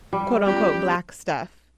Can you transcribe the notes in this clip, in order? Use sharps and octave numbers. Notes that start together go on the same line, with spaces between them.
G3
B3 C#4 F4 G4